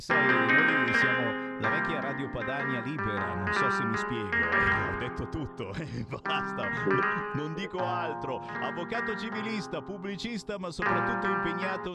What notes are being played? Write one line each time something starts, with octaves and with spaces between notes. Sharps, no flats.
C3 F3 G3 A#3
G#3 C4
C4 D#4
A#3
G#3 C4
C4
A#3
G#3 C4
C3 F3 G3 A#3
A#3 D4
G#3 C4
G3 A#3
G3
A#2 F3 G#3
G#3
G3
G#3
A#3
G#3
G3 A#3
A#3
C3 F3 G#3
C3 D#3 G3
A#3
G#3
G3
G#3
A#2 F3
G#3
G3 A#3
G3 A#3
C3 F3 G#3
G#3
A#2 F3 G3
G3
G#3